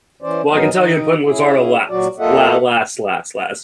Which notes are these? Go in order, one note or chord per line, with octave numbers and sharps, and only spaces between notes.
E3 C#4 C5 D5
F#2 F#3 B3 A#4 D#5 G#5
D#3 D#4 D#5
C#4 E4 G#4
A#2 F#3 F#4 D5
A#3 F4 A4 D#5 E5 F#5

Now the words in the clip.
Well, I can tell you, I'm putting Luzardo last, la- last, last, last.